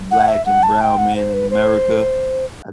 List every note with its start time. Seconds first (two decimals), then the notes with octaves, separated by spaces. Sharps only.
0.11 F#5
0.28 E5
0.46 F#5
0.63 A5
0.81 G5
0.98 F#5
1.16 C5
1.33 B4
1.51 C5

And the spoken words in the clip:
black and brown man in America, I